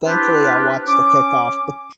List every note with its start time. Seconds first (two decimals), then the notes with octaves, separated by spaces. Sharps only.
0.05 C4 D4 E4 F4 G4 B4
0.86 C#4 D6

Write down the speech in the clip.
Thankfully, I watched the kickoff, but